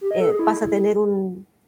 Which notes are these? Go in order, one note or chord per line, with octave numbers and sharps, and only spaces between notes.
G4
D#5
A4
G#4
E4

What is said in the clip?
pasa a tener un,